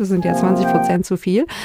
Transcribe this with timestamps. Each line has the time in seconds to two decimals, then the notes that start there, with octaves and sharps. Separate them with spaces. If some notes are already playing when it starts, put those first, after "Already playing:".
0.21 C3 F3 A#3 G#5
0.63 G5